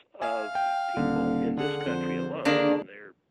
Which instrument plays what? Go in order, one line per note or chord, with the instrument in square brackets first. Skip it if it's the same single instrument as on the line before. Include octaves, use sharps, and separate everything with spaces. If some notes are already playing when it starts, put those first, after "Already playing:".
[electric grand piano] E5 G#5 [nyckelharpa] F5
[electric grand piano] G5
[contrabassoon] D#1 [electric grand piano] D3
[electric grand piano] D3 [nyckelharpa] G#4 F#5
[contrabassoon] F2 [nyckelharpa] C5
[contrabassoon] D3 [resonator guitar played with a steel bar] D#3 A#3 D4 [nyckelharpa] G#4